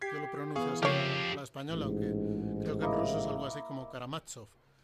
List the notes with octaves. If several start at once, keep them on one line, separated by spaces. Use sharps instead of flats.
G4 G#6 B6 C7
E3 B3 G#4 F5 C#6
C#3 F3 A#3 G4 C#5 F5
A1 G#2
A#3 E4 D#5